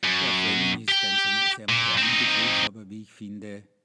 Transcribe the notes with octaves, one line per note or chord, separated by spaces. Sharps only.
F#2
G4 G5
A#2
C4 D#4